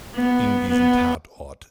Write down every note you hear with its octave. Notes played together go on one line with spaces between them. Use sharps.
B3
B3